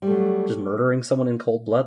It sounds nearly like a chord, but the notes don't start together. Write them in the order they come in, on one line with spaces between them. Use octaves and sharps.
G3 A3 F#3